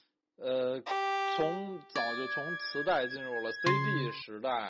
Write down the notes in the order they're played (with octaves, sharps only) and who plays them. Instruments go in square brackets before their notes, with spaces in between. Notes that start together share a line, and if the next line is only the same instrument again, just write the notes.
[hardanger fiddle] G4
[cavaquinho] D5 [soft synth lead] G#6
[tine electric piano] C#3 [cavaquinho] C6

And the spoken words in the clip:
呃，从早就从磁带进入了 CD 时代